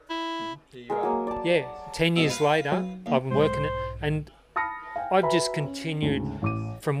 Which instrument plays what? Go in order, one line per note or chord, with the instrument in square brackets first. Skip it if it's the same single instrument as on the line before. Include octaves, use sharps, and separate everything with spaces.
[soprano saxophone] E4
[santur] G#3 A#4 F5
F#3 A#3 D#6
D5 A5
[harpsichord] G#2 B2 [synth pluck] E6
[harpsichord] B4 F5 F#5
[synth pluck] F#3
[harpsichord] D#2
[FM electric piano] B1 G#2 [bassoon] C5
[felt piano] A5 B5 D#6 F6 A#6 C#7
F5 G5 G#5
F#4 B4 E5 G#5 A#5 B5
C#4
D2 G#2 C#3
A1 D6 D#7